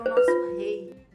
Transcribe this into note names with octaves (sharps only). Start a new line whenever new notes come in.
C5
B4
F4